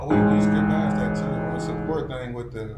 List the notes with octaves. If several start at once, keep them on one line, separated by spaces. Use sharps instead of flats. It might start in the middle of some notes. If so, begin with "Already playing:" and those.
A1 G#2